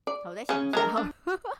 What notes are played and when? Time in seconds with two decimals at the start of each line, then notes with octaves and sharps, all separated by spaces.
0.07 D5
0.49 C#3 C#4
0.73 G#3 D4 A#4
0.97 D4